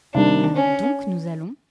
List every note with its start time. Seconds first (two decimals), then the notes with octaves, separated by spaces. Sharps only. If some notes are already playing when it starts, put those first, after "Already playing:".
0.14 C3 D#3 G3 A#3 D4
0.56 C#4